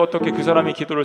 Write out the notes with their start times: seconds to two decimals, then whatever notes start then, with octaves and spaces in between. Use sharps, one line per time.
0.20 A2 F#3 A3
0.55 A2 F#3 A3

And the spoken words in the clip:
어떻게 그 사람의 기도를